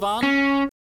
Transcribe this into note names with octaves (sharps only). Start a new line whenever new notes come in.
C#4